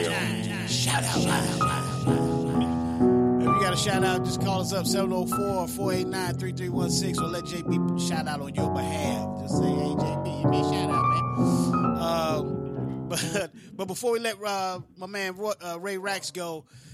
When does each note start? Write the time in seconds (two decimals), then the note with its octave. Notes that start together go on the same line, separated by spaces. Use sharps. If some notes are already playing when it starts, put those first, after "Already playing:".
Already playing: A#1
0.21 A2 F3
0.68 E1
1.13 D#2 D3 F3
1.61 F1 D#6
2.06 E2 C#3 E3
2.54 E2
3.00 B2 F#3
3.47 C#2 D6
3.92 B2 F#3
4.39 A#1
4.85 A#2 F#3
5.32 E2 E6
5.80 C3 D#3 F#3
6.26 F1
6.72 E2 C#3 F3
7.18 D2 D#6
7.65 C3 F3
8.12 G1
8.58 F#2 D#3
9.04 G1
9.50 F2 D3 F#3
9.98 F#1
10.44 F#2 D3 F#3
10.90 E1 D6
10.97 C#6
11.04 D6
11.36 E2 C3 F3
11.73 D#6
11.83 D#2 E6
12.29 C#3 F#3
12.77 C2
13.23 E3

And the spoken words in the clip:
it. Shout out loud. If you got a shout out, just call us up 704 489 3316 or let JB shout out on your behalf. Just say, hey, JB, give me a shout out, man. Um, but but before we let uh, my man Roy, uh, Ray Racks go,